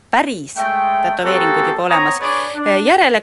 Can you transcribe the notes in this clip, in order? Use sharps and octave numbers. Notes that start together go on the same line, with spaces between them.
G#3 A3 G5
G#3 A#3 C4 F#4 G4 A4
B3 C4 C#5 A#5 D#6
D4 G#4 B4 C#5 D5 D6
D4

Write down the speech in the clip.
päris tätoveeringud juba olemas, järele,